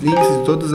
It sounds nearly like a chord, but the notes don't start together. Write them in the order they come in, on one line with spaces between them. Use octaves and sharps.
A#5 C5 G#5 G4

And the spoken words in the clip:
links de todas